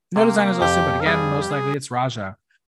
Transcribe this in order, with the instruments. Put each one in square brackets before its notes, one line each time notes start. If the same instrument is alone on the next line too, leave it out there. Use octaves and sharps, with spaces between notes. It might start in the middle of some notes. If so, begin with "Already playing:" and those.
[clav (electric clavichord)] C3 [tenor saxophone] A#3
[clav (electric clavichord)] F2 [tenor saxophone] G4
[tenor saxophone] A#4
[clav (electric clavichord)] G3 [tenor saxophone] G#4
[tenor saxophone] G4
G#4